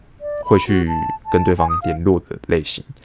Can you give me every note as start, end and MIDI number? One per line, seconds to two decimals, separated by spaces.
0.21 0.42 74
0.45 0.64 83
0.67 0.82 66
0.88 1.15 81
1.26 1.50 81
1.58 1.67 80
1.70 1.79 87
1.82 1.93 77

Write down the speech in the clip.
会去跟对方联络的类型，